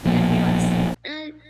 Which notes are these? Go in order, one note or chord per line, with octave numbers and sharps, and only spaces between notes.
A#1 B2